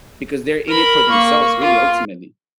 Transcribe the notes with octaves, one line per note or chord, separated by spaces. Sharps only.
A#4 B5
A#3 C#6
F4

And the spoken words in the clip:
because they're in it for themselves really ultimately